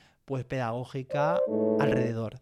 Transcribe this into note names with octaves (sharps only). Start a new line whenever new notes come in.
C5 D5
A2 G#3 A3 D#4 B4 C#5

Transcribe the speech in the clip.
pues pedagógica alrededor